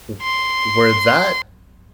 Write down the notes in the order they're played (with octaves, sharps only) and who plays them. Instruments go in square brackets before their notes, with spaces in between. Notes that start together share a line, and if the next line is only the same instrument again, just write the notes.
[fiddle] C6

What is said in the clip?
where that